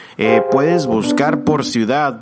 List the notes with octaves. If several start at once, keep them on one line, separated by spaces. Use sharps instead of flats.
G4 G#4 C5 F5
B3 D4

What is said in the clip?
Eh, puedes buscar por ciudad.